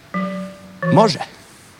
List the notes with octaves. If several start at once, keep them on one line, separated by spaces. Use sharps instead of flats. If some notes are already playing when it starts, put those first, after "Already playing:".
F#3
E3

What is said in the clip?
może.